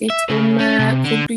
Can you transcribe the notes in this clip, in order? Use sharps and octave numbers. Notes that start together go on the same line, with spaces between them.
E5
C#3
C#4
C3
D3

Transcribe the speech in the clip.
litt om uh, hvor du